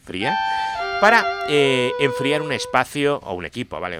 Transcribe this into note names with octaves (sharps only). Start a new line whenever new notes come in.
G5 A5
G4 F5
B4